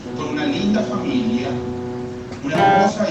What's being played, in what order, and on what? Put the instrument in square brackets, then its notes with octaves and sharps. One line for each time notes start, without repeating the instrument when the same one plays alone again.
[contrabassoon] B2
[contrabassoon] G#2 [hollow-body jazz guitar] F3 G3